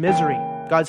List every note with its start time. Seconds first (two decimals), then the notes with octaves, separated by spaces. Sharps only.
0.07 C#3 E3 A#3 G5